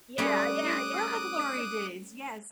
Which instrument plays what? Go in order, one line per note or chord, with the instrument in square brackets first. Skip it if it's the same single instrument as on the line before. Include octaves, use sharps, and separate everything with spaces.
[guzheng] G3 A3 C#4 [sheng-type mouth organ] D6 D#6 F#6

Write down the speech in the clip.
Yeah. Yeah. Yeah. yeah. the glory days. Yes.